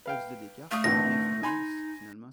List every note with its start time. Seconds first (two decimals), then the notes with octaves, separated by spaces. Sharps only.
0.06 B4 F5 G5
0.71 A3 F5 C#6 D#6
0.84 G#1 D3 E3 A#6
1.43 D#4 G#5 B5 C6